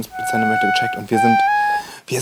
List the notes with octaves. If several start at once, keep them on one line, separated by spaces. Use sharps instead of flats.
F#5
G5
G#5